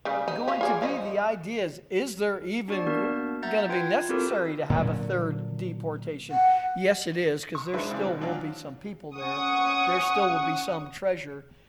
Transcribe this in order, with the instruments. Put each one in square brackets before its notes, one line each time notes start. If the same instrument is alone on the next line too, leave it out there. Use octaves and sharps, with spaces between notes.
[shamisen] C#3 G3 G#4
D#4
C#4 F4
F4 G#4 D5
F3 D5 D#5
[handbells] D4 F#4 D5
A#3 B3 D4 F#4 A#4
E5 F#5 A#5 G6 A6
F4 B4 G5 G#6
C4 E4 F4 G4 A4 A#4
[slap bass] A#2 D3 F#3
[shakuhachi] F#5
[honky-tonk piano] C#6
G#3 D4 E4 B4 C5 E5
C#3 E3 C4 D4
B2
E3 F#3 D4 F4
[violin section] C#4 F#5 C#6 D#6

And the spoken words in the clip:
going to be the ideas is there even going to be necessary to have a third deportation? Yes, it is, because there still will be some people there. There still will be some treasure,